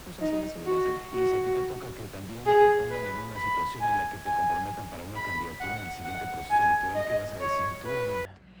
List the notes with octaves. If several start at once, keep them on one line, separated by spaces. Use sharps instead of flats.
D#4
F#4
F#4
G#4
B4
B5
G#5
G#5
B5
F#5
F#5
G#5
D#5
C#5
B4